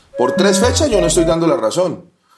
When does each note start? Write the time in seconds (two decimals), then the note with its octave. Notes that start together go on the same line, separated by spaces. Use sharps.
0.14 C#5
0.37 G3
0.64 F2
0.92 F#1 D#5
1.16 E5
1.40 F4